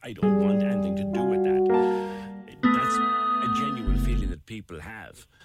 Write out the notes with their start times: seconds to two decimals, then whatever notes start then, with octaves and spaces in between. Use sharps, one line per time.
0.23 G3 G#4
1.13 F4 F#4 G#5
1.69 A#3 A5
2.63 A3 B3 D#6
3.87 F#1